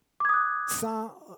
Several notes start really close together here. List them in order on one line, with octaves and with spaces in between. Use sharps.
D6 G#6 D#6 F#6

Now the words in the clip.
sans